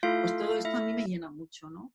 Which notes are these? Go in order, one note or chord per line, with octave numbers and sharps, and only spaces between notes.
A3 E4 F4 A4 F5
E4 E5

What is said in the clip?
pues todo esto a mí me llena mucho, ¿no?